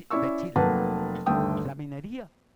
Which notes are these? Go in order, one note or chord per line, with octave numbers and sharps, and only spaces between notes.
C#4 E4 D5 C#6 E6
F1 F#3 A#3 B4 A5
G1 D#2 A3 G5 D#6